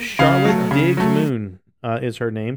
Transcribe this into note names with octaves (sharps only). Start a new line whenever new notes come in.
C#3 F5
F#3 A3
C#3
F#3 A3